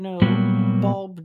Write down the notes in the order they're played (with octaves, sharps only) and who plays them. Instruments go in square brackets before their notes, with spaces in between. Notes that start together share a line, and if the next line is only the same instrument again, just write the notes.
[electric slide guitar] A#2 F#3 G3 A#3 B3 F#4